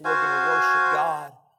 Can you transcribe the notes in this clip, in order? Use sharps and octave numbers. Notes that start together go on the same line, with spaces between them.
F#4 C5 F5 G#5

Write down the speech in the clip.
we're going to worship God,